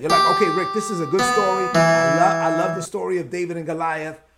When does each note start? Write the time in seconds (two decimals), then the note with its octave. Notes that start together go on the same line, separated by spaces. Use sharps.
0.10 G4
1.19 B3
1.75 E3